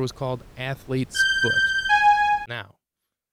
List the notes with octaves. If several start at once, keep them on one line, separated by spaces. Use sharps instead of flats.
G6
G#5